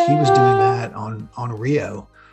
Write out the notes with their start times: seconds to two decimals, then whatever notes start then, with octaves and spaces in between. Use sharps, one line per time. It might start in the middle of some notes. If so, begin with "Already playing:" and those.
Already playing: F4
0.24 G4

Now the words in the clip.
He was doing that on, on Rio